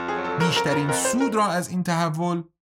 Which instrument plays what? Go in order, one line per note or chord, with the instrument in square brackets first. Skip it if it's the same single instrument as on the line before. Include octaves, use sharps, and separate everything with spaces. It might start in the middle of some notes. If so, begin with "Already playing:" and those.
Already playing: [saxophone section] F2
[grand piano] G#4
[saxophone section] F#3
[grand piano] A4
[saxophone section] F2 [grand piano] A#4
[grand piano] A#4
[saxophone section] F2
[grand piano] A#4
[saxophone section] F2 [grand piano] A#4
[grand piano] C5
[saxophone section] F2
[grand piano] A#4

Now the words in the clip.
بیشترین سود را از این تحول